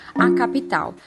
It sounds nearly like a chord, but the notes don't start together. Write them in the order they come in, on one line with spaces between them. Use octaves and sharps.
C#4 F#3 F4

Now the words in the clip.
a capital.